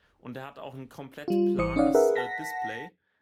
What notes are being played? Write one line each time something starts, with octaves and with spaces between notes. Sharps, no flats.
G3 F4
G#1 E3 C5 D#6 C#7
C#4 D#4 C#5 D5 F5 F#5
G#4 A#4 B4 E5 F#5
F#5 A5 A#6 B6